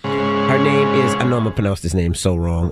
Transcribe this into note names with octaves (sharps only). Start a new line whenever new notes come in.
G#2 C#3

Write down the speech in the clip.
Her name is I know I'm gonna pronounce this name so wrong.